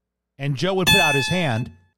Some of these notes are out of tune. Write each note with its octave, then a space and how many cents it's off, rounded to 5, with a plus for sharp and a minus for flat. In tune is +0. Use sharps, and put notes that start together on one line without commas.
A5 -30